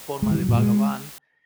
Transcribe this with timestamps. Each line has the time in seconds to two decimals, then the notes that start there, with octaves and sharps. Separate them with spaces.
0.22 G#3
0.31 E3
0.40 F#3
0.49 A#2
0.57 G#3